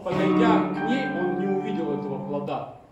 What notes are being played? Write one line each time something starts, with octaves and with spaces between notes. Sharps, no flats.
D3 F#3 G3 D#4
G5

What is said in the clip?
подойдя к ней, он не увидел этого плода.